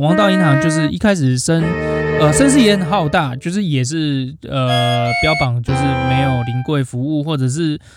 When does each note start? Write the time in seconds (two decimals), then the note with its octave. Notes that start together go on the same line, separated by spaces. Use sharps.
0.06 D#4
1.59 D#2 D#3 A4 D#5
4.69 F5 G#6
5.06 C#7
5.68 E2 B3 C4 G5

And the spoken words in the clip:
王道银行就是一开始声，呃，声势也很浩大，就是也是呃标榜就是没有临柜服务或者是